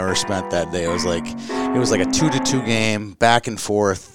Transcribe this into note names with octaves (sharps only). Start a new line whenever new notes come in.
G3 F4 G4 B4
C#3 A#3 C6
B3 C4 E4 F#4 G#4
C#3 E3 G3 G#3 C4
D#2 C4 C#4 C5 A5
A#2 C#3 A3